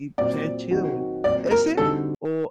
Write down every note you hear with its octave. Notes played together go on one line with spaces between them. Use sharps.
A#2 F#3 C4 D5
D#3 F#3 C4 F#4
A#2 F#3 C4 D5
A#4
D3 G3 C4 D#4 F#4 A4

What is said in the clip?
y se ve chido, güey. Ese, o,